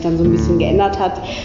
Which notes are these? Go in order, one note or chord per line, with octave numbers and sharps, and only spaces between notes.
D2 A2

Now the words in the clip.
dann so ein bisschen geändert hat.